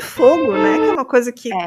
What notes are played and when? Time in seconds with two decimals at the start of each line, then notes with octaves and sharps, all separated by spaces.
0.18 C5
0.53 D#4 A4